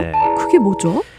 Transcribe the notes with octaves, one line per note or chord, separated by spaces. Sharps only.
A5
E4 G#4 B4 D5 A#5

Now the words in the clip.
네. 그게 뭐죠?